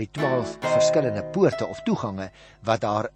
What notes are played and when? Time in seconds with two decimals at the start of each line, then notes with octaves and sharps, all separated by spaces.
0.18 E3 A3 E4 F#4 D5
0.62 B2 D#3 C5 D#5
1.52 E5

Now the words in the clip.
die 12 verskillende poorte of toegange wat daar